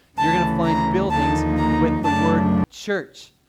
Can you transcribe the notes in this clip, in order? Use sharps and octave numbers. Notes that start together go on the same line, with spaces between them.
D2 C#3 E3 A5
A#5
D#2 D3 F3 A#3 D#4 A5
A#5
F#2 C#3 F#3 A3 D4 A5